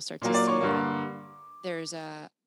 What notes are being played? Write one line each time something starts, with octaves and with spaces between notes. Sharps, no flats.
A#2 F#3 A#3
D5 D6
C#5 C#6
G2 D3 A#3